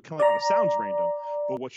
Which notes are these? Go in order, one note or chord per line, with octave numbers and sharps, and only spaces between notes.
D5 A#5